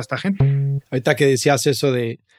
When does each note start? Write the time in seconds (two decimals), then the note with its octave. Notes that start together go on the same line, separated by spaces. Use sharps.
0.40 C#3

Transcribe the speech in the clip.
esta gente. Ahorita que decías eso de